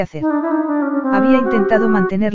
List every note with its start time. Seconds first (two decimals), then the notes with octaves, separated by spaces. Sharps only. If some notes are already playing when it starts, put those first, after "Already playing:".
0.20 D#4
0.30 D4
0.42 E4
0.51 D#4
0.67 D4
0.82 C#4
0.92 C#4
1.03 C4
1.44 F#4
1.59 G4
1.74 F#4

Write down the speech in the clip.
hacer. Había intentado mantener